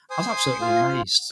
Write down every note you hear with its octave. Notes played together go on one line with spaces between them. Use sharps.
C5 G#5 D#6
F4